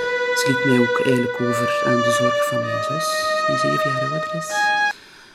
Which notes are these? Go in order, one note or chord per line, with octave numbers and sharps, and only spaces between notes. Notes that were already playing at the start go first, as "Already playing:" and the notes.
Already playing: B4
D5
D#5
G#5